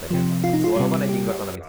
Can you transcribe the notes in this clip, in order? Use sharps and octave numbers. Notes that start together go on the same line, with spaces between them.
C3 F3
F4
D#4
F4
C3 G3
G4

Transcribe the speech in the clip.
legyen. Szóval, ha van egy ingatlan, amit